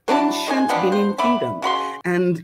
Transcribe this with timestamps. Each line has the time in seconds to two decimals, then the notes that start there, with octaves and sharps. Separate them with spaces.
0.08 F#3 D4 E4 A5
0.47 G#3 C5 D5 G#5
0.69 F3 B3 C4 D4
0.92 C5
1.18 B3 D5 E5 B5
1.62 C#3 F#4 B5 C6